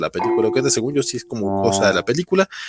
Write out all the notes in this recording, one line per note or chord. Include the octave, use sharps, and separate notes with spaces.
F4 F#5 A5
G2